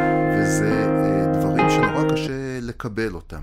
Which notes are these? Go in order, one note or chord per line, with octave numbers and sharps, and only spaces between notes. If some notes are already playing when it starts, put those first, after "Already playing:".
Already playing: D#3 C4 F4
D#3 C4
D#3 C4 G#4
C5
A#4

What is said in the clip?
וזה דברים שנורא קשה לקבל אותם.